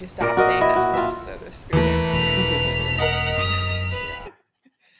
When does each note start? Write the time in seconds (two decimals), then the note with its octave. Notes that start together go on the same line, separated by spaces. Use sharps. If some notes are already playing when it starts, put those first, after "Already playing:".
0.21 A#2 A#4 D5
0.37 F#4 A#4 D#5
0.61 E4 D#5 E5
0.76 F#4
0.94 F4 E5
1.73 D#2 E3 A3 A#4 B4
2.13 E1 B6 F7
2.98 A#4 D#5 F#5
3.38 F#2 D#6
3.91 B4